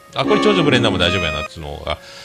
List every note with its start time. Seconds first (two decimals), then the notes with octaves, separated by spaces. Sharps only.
0.24 C#2 C4 C#5 D5
0.64 G#2 B2
1.04 D#5 D#6